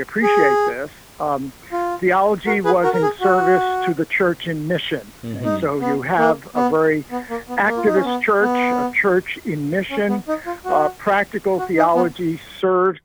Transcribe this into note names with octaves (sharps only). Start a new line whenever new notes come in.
G#4
F4
F#4 A#4
G#4 B4
F#4 A#4
A#4
G#4
F#4
D#4
B3
A#3
B3
B3
A#3
B3
A#3
F4
D#4
C#4
B3
B3
C#4
B3
D#4
F4
F#4
F#4
D#4
B3